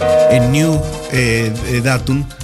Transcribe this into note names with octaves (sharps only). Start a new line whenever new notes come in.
D#3 B3 D#5